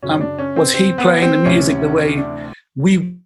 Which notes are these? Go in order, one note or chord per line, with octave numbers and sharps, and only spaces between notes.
F#2 C#3 F#3 C#4
D4
C#4
C4
C4
B3
C4
D2 C3 E3 C#4
D4